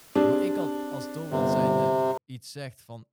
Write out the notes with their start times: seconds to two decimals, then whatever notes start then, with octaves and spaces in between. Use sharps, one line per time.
0.15 C4 D4 G4 G#4
1.31 G1 C3